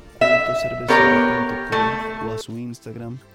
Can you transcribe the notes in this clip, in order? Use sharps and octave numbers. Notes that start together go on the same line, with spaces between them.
E5
B3 G4 A#4 C#5
A3